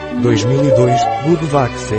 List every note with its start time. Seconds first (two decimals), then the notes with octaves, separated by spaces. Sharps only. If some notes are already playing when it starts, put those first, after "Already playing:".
0.11 B3
0.26 D4
0.41 B4
0.57 C5
0.72 D5
0.87 F5
1.04 G5